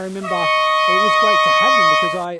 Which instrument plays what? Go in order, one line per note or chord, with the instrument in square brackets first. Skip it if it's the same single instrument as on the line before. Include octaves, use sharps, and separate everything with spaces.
[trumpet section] D#5 C#6